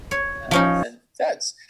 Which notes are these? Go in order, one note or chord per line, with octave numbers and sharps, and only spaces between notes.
C#5
F3 C#4 D#4